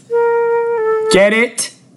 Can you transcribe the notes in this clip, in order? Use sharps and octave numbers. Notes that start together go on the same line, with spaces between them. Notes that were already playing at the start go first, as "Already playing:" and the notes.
A#4
A4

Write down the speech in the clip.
Get it